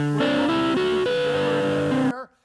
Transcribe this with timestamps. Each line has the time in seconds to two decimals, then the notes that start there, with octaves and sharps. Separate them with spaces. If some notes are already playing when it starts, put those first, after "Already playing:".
Already playing: D3
0.20 C4 D4
0.49 C4 E4
0.77 A3 F#4
1.06 D3 B4
1.34 D4
1.63 D3
1.91 C4